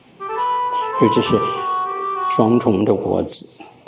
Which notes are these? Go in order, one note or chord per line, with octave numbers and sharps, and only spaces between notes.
G4
A4
B4
B4
A4
C5
B4
A4
G4
F#4
G4
F#4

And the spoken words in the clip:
所以这是双重的果子，